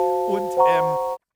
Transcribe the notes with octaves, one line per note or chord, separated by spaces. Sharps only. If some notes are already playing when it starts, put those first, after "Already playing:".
Already playing: F#4 C5 F5 A5
C5 F#5 A#5 C#6